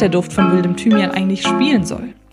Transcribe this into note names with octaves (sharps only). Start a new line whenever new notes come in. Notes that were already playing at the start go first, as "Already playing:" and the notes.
Already playing: D#3 A#3 D#4 A#4
G3 C#4 F4 G#4
C#4 G#4 C#5
F3 G#3 C4 F4